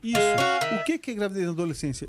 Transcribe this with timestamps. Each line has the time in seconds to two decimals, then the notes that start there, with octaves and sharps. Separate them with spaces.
0.14 G#3 F5
0.38 C#4 F#4
0.61 D#3 E5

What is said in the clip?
Isso. O que, é gravidez na adolescência?